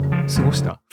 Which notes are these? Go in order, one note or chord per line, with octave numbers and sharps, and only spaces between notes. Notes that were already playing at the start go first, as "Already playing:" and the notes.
Already playing: F2 C#3
F3
F2 C#3 G#3